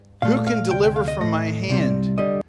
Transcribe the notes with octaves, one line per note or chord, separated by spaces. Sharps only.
A#2 A3 F5
F5
D2 C3 G5
G5
F5
D#5
A2 A3 D#5
C2 C3 G3
D3 G3 D#5